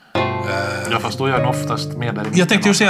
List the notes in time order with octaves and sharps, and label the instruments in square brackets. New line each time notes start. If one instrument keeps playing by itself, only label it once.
[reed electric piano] G2 B2 G3 [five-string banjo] F3 A3 [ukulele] F#4 G4 C5
[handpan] D3 [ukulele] C#5 D#5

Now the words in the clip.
Eh, Ja, fast då är jag nog oftast med där i jag tänkte ju säga